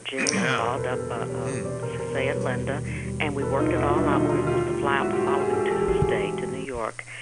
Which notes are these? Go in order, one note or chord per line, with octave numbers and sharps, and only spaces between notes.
C3 A#4 C5
C3 A#4 C5
E1 A#4 C5
E1 A4 B4
E1 G4 A4
E2 G4 A4
E1 B4 C#5
E1
C3 C5 D5
E1 A#4 C5
E1 A#4 C5
E1 B4 C#5
G3
D#2
G3
D#2
G3
E1
D#2 A4 B4
D#2 D#4 F4
E1 E4 F#4
F4
G3 D4 E4
D#2 D#4 F4
D3 D#4 F4
A3 F4 G4
A3
G#2
G#2 E4 F#4
F4 G4
A3
F4 G4
A3 F#4 G#4
G#2 G4 A4
E3 G4 A4
E3 F#4 G#4
G#1
G#2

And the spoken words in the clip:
up June, I called up uh, uh, Susie and Linda, and we worked it all out. We were supposed to fly out the following Tuesday to New York,